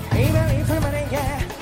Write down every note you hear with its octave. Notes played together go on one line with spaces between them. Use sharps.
B1 G2 A#2 D3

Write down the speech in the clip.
em Belém foi Maringá.